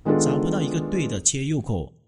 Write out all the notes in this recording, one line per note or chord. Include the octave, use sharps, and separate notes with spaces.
D#3 G#3 B3 D4 F4 A4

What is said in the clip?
找不到一个对的切入口，